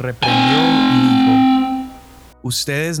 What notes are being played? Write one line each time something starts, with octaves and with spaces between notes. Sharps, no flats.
C4 G#5